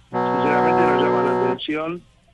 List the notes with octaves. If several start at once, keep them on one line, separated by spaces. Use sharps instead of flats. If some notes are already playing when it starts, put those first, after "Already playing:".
B2 F#3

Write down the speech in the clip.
sinceramente nos llama la atención